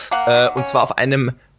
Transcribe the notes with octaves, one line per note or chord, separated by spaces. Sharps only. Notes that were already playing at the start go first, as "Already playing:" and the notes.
A#3 F#5
D#3
C#4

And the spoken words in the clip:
Äh, und zwar auf einem